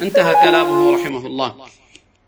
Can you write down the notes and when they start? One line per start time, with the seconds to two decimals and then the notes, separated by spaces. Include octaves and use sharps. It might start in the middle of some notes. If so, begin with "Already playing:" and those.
0.14 C#5
0.24 B4
0.34 G#5
0.44 F4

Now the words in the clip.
انتهى كلامه رحمه الله.